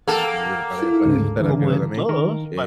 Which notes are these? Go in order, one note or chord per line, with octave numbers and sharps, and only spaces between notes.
A#3 A4 F#5 G5
D2 G#2 C#3
D3 E3
D#3 A#4